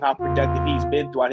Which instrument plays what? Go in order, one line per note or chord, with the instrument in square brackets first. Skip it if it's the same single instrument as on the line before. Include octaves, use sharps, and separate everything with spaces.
[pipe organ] E2 C#3 [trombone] F4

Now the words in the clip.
how productive he's been throughout